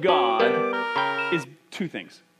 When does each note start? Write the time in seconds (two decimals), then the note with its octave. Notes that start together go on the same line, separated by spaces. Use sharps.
0.08 C#4 F#4 A5 D6 F#7
0.40 G3 B3 A#4
0.73 A#4 A#5
0.96 C#3 G5 A#5 B5
1.19 E7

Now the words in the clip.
God is two things